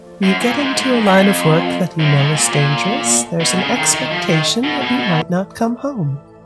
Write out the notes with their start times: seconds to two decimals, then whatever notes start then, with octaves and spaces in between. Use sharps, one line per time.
0.23 F#2
0.41 A#2
0.58 G#2
0.76 G#2
0.94 G#2
1.05 F#2
1.18 F2
1.99 F#2
2.17 G#2
2.35 A#2
2.52 A#2
3.40 B2
3.58 C#3
3.75 D#3
3.93 D#3
4.11 F3
4.28 D#3
4.64 B2
4.82 B2
4.99 B2